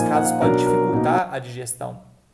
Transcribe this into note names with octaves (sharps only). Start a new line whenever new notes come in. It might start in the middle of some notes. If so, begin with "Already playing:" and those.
Already playing: A#2 F3 A#3 D#4 G#5
F#5
F5
B2 F#3 D4 A#4
A#4
B2 A#3 D#4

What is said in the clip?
casos pode dificultar a digestão.